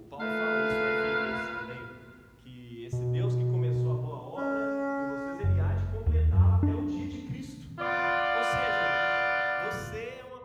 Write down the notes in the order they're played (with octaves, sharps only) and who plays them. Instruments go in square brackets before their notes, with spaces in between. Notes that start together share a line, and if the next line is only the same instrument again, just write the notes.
[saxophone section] A#2 B4 F5 [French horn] A3
[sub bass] B2
[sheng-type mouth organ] C#4
[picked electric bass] F#1
D#2
F#2
D4
[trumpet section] B3 F4 D5